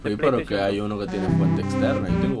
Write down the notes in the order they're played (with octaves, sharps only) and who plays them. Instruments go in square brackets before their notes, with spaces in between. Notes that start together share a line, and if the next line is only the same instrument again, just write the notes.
[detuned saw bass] F#3
[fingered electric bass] G2 C3 [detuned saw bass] E3
[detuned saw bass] C4
[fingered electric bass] A#1 F2 [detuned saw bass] G3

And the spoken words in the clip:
sí, pero que hay 2. uno que tiene fuente externa. Yo tengo